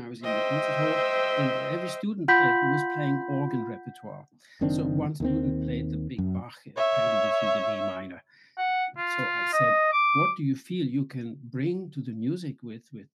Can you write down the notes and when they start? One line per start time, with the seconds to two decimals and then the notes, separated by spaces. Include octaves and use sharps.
0.24 C5 D#5 E5 G5
2.28 F4 F#5 B5 G6 B6
4.61 F#1 D#3 C4 D4
5.20 D#2 D#3 C4
6.18 F#2
6.77 C#5 E5
8.58 F#5
8.98 F4
9.53 D#5
9.93 D6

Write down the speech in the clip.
I was in the concert hall, and every student uh, was playing organ repertoire. So one student played the big Bach uh, Prelude and Fugue in A minor. So I said, what do you feel you can bring to the music with with